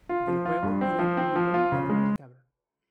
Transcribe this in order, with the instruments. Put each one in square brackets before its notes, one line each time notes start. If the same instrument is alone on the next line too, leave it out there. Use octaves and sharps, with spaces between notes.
[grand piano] F4
F3
F4
G2
C4
F3
C4
F3
F4
C#3
G#3